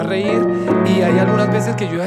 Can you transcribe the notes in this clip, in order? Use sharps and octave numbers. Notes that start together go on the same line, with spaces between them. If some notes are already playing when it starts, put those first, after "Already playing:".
Already playing: A2 E3 G#3
D5
A#2 F#3 D#5
D#5
A2 F#3 D#5
B2 F#3
D#5
B2 G#3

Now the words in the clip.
a reír y hay algunas veces que yo